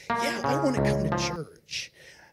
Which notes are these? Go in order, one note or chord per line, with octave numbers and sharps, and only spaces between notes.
A#3
C#3
C#2
F3